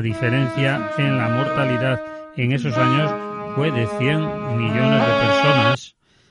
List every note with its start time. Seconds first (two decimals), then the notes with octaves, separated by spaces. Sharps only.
0.12 E4
0.77 D#4
2.72 D#4
3.05 G#3
4.68 A3
5.00 C#4